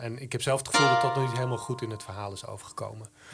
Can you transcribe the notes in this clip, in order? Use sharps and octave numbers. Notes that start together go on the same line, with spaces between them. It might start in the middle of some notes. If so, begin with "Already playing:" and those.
F4 A#4 D5 F5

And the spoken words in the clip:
En ik heb zelf het gevoel dat dat nog niet helemaal goed in het verhaal is overgekomen.